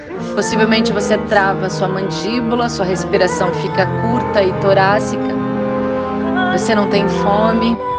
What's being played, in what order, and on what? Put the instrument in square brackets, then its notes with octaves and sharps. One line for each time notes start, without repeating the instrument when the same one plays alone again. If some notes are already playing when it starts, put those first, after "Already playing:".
[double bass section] F3 A#3
D#2 F3 A#3
D#3 G#3
D#3 G#3
D#3
D#2
F3
D#3
F2 C3 F3
D#3 G#3
D#3 G#3
G#3 C4
F2 C3
D#2 F3 A#3